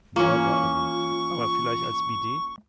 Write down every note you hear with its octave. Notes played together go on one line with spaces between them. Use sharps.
E3 A#3 C#4 F4 C#6